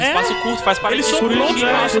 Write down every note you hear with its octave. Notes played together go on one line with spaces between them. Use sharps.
F#4 F5 A#5 B5
B4 C5
A4 B4 D5 A5
B3 E4 F#4 G#4
D#3 A4 C5 D#5 G#5 A5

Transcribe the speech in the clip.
É. Espaço curto, faz parede Eles de são escudo, prontos pra é, isso.